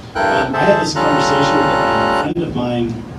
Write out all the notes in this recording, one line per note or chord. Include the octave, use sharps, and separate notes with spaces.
G2 E4 A4 A#4 G5 F#6
G#4 A4 C5 E5 A5
G3 C#4 F4 A4 A#5 F#6